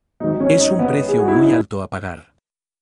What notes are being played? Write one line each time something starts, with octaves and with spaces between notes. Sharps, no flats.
G#1 G#2 D#3 F#3 D#4
C#4
D#4
B3
G#4
F#4
E4
D#4